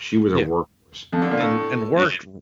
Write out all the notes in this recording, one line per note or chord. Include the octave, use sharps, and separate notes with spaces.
F2
D3
A#2
A2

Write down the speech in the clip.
She was a Yeah. workhorse. And, and worked